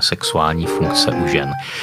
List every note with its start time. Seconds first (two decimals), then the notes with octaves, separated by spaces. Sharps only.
0.23 A#4
0.62 D4 G4 G#4 A#4
0.82 D4 C#5 D#5 G5 G#5
1.11 C4 F4 G5 G#5
1.43 G5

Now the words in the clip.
sexuální funkce u žen.